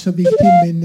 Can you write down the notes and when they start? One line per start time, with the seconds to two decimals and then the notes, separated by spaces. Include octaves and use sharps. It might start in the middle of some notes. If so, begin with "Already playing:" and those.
0.25 C5
0.31 A4
0.38 D5
0.44 F5